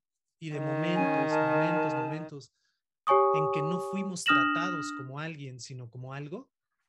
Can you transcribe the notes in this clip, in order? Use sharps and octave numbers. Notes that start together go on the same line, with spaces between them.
D#3
C#4 G#5
A#4 G#5 A5
G4 C#5 G#5 C#6 D#6
D4 D#6 F6 A#6 E7 F#7